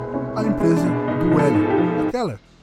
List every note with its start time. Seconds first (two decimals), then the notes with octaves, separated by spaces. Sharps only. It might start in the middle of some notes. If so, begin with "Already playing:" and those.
Already playing: C2 B2 G#3 C4
0.13 C2 C#4
0.37 C2
0.44 D4
0.60 G#3
0.77 D4
0.84 B2
1.08 G#2 D#4
1.31 F3
1.39 A4
1.55 G#2
1.70 G4
1.78 F3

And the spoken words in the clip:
a empresa do Weller. Aquela,